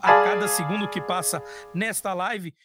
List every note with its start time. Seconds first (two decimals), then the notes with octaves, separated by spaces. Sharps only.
0.06 G#4 D5 F5 G#5 A5 B5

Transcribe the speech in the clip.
a cada segundo que passa nesta live.